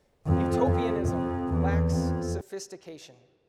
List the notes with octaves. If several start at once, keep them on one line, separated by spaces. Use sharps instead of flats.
F2
F2
F2
E2
F2